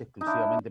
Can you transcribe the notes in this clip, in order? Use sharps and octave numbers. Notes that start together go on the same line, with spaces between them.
D#4
D4 E4